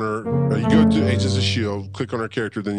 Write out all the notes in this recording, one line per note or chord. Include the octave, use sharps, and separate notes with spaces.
F2 C#3 A#3
F2 C#3 A3
G2 G3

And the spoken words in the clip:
her. Uh, you go to Agents of Shield, click on her character, then